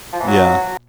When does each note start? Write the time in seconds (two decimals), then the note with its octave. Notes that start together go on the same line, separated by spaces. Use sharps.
0.13 F3
0.20 E3
0.27 F#3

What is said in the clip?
yeah.